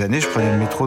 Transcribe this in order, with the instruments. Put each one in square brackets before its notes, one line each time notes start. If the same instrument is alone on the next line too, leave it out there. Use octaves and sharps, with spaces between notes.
[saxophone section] F2 C#3 A4 [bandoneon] C#6 F#6
[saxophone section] D#3 [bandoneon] C#4 C#5 A5
[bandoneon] A2 D3 E3